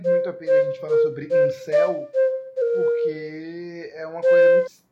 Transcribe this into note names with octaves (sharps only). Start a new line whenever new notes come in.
C5
C5
A#4
C5
D5
C5
C5
A#4
C5